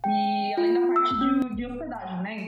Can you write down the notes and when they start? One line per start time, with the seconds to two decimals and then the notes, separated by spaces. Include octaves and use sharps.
0.04 G5
0.57 F4
0.96 E6
1.21 C#4